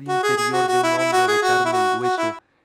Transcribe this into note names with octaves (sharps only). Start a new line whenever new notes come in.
F#4
G#4
G#4
F#4
F#4
E4
E4
F#4
G#4
F#4
E4
F#4
F#4
E4